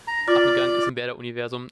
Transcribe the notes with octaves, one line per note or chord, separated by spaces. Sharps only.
A#5
F4 D5